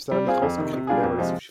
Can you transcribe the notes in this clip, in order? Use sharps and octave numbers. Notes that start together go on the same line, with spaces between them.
G3
C4 F4 G#4
F2
C3 D#3
C3
G3 D4 F4 G#4
F2
C3 F3 G#3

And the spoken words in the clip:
es leider nicht rausgekriegt mehr, weil ich so viele